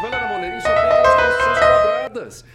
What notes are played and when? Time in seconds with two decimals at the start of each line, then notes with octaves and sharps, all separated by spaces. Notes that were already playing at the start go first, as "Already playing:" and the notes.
Already playing: A5
0.12 F#5
0.65 D#5
0.76 E5
0.91 D#5
1.04 C5
1.18 B4
1.40 C5
1.57 E5
1.62 D#5